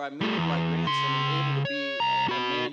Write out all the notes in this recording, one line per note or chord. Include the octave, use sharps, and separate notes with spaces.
G3 A3
E2
C#3 C6
C#5
C2 A#5
F#4 B5